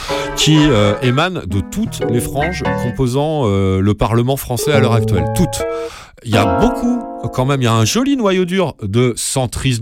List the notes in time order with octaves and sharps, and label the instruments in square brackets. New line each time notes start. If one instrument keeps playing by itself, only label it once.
[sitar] C#3 A3 G4 [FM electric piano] G#4 C#5 B5
[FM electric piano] G4 G#4
[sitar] A2 D#3 C4 [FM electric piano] B5
[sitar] E2 B3 [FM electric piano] C#5
[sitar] C4
[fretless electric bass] G#3 A#3 B3
A#2 D#3
[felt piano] D3 A#4 B4 [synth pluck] F#4 G#4 F#5
[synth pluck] C#2 F#5 [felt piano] G6 A#6 C7
[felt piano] D#1 A6 [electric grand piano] B4 C#5 A5 [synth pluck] F#5
[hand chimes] G#4 A4
[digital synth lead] A2
[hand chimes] C#5 G#5
[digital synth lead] E4 [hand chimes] A#4
[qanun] A#3 C4 C#4 E4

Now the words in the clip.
qui euh, émanent de toutes les franges composant euh, le Parlement français à l'heure actuelle. Toutes. Il y a beaucoup, quand même, il y a un joli noyau dur de centristes